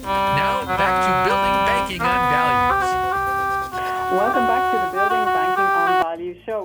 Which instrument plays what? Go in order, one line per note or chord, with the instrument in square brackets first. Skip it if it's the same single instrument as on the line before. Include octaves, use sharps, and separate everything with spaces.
[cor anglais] G3
F#3
G3
F#3
G3
A#3
B3
G4
F#4
G4
F#4
G4
F#4
G4
F#4
F#4
G4
F#4